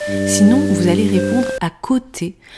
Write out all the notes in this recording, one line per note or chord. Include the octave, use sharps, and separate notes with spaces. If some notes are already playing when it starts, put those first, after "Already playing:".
Already playing: D5
G2
C5